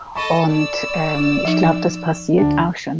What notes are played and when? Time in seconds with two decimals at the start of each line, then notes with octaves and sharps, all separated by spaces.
0.15 A4 D#5 A5 B5 C#6
0.49 D5 E6
1.45 F3 D#4
2.38 D2 D4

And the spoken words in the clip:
Und ähm, ich glaube, das passiert auch schon.